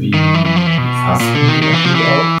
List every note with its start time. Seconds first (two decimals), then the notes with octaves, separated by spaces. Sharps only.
0.14 D#3
0.34 E3
0.45 E3
0.56 F3
0.67 E3
0.78 B2
1.20 A#2
1.35 D3
1.48 D#3
1.62 D#3
1.73 E3
1.84 F3
1.95 E3